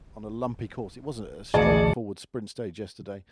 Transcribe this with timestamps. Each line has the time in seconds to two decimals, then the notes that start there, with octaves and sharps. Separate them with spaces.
1.54 A1 D2 G#4 D5 A5 C#7